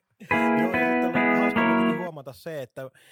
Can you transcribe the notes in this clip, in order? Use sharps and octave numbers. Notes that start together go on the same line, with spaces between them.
A#3 E4 G#4 B4
B3 E4 B4
G#3 B3 E4 G#4
F#3 A#3 E4 A#4 C#5